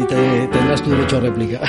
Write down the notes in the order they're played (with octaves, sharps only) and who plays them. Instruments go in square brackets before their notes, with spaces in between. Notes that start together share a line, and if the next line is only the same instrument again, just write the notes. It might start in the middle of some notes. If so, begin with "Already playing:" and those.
Already playing: [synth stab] F#4 G4
[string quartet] D#3 G3 A#3 C#4
D#2 D3 F#3
F2 C#3 E3
[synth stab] F4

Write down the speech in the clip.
y te- tendrás tu derecho a réplica.